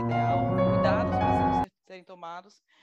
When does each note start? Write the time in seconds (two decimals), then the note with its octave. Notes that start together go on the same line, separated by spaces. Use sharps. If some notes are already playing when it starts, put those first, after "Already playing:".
Already playing: A#2 A#3 B5
0.11 A#2 F5
0.30 G#1 C#5
0.49 F#3
0.58 C#5
0.67 G#2
0.84 F#2 D#5
1.04 F3
1.12 F#5
1.21 G#1 G#5
1.30 F#5
1.40 G#5